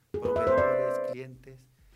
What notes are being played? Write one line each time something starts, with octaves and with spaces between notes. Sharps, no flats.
G#4
B4
E5
C5
D5